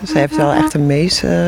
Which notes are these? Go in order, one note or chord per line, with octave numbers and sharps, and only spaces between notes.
D#4
D#4
D#4